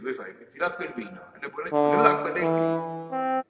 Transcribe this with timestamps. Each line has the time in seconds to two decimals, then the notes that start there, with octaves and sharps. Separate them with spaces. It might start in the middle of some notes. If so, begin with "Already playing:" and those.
1.72 D3
2.41 E3
3.12 C4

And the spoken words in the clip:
Poi fai, metti l'acqua e il vino, e ne puoi più nell'acqua e nel vino.